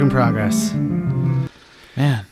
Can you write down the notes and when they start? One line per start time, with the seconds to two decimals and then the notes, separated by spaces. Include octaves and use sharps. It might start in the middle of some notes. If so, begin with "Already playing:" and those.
Already playing: G3
0.09 C#4
0.25 E3
0.41 A3
0.58 G#3
0.74 D3
0.90 F3
1.07 C3
1.23 E3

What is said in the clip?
in progress. Man,